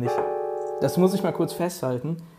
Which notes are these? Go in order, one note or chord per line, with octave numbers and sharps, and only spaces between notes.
F#4 G#4 A4 D5 G5 G#5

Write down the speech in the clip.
nicht. Das muss ich mal kurz festhalten.